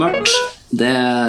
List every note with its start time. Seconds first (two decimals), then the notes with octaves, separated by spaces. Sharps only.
0.07 F#4
0.14 C#5
0.20 G#4
0.27 A#4
0.33 B4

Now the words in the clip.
Mørkt. Det,